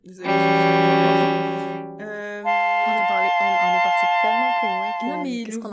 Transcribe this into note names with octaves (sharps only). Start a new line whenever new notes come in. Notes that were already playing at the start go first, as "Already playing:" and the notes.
E3 F#3 G3 C#4
F5 A5 C6